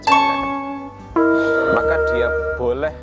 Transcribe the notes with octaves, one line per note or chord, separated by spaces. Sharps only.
C#4 A5 C#6
E4 A#4 D#5